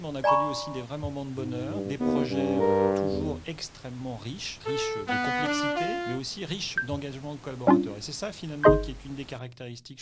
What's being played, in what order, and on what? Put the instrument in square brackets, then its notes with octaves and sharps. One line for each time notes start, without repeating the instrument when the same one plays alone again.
[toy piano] D5 G#5 A#5 B5 C#6
[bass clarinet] G#2
[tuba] G2
[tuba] D#2 [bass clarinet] B3
[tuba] G2 [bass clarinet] C#4
[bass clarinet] A#4
E2
[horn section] A4
B3
D4
F4
[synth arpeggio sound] G6
G3 C#4 D4 F4
G1 D#4 G#4 D#5 C6 G6